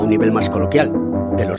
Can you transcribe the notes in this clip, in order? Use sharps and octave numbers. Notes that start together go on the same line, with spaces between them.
E3
B3
G2
G2
E3
B3
G2
G2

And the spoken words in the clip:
un nivel más coloquial de los